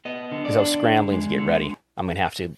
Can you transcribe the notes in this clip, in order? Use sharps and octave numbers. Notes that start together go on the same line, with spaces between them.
B3 D#5
D3
D5
D4
D3
G#3
D3